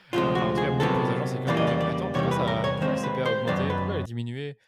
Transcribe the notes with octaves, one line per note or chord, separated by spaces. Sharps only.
D2 C3 F3 G#3 F4
F#4
G#4
C3 D#3 F#3 B3 A4
E2 C#3 E3 G3 A#3 D5
D#5
D5
D5
E2 C3 D#3 G3 C#5
B4
A#4
C#5
D#2 D#3 G#3 C4 C5
B4
C5
F#2 D#3 F#3 B3 D5
B4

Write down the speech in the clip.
enfin en tout cas nous pour les agences, c'est quand vont dire oh, mais attends pourquoi ça, pourquoi le CPA a augmenté, pourquoi elle a diminué?